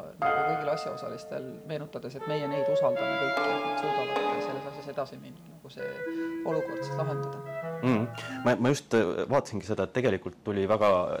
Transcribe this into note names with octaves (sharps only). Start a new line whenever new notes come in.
A4 D#5 F5 F#5 D#6
A4
C#5
E4 F5
D3 G#5
G#4
G#3 D4
B4
E4
C5
E4
C#3
E5
E3
A#2
F6
C4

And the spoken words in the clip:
nagu kõigil asjaosalistel, meenutades, et meie neid usaldame kõiki, et nad suudavad selles asjas edasi minna, nagu see olukord siis lahendada mm.. ma, ma just eh, vaatasingi seda, et tegelikult tuli väga,